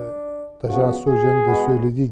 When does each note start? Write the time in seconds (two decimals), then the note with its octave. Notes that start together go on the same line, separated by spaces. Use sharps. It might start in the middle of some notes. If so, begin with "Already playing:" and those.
Already playing: D4
0.67 C#3 F3 B3 F#4
1.07 G#4
1.45 B2 G#3 B3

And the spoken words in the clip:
Taşansı Hoca'nın da söylediği